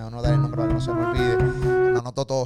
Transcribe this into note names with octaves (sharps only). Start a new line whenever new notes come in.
C#3 D#4
E4
C3
F4
E4
F4
B2 F#4
C3
C3 F#4